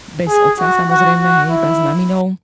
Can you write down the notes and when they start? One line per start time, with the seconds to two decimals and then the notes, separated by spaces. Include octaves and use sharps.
0.28 G#4
0.59 F#4
0.88 F#4
1.19 F#4
1.50 E4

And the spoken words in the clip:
Bez otca samozrejme, hej, iba s maminou.